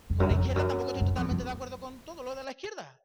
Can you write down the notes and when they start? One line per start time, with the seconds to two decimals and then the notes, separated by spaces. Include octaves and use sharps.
0.10 F2
0.20 F#2
0.30 F2
0.56 F#2
1.01 F#2
1.16 F2
1.31 F#2